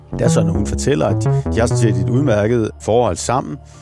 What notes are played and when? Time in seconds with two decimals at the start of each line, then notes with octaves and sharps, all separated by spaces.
0.12 F#1
0.26 E3
0.54 C#2
1.09 A2
1.25 C#3
1.46 E2
1.71 B2